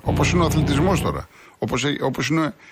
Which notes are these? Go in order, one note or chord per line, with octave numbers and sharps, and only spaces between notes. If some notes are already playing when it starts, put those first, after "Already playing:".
A#1 F2 D3